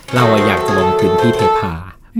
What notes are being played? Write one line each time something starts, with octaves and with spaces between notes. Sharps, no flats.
C#4
D#3 F#3 A3 D#4
C5
A4
G#4
A4
A4
C5
C5
A4